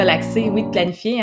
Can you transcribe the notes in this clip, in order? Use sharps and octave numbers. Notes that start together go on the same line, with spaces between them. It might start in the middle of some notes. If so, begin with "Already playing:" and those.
Already playing: A#1 A#2 A#3 C#4
G2 D3 G3 A#3 C#4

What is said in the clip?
relaxer. Oui, de planifier,